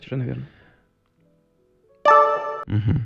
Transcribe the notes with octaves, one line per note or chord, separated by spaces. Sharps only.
A4 D5 A5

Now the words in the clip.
Да, совершенно верно. Угу.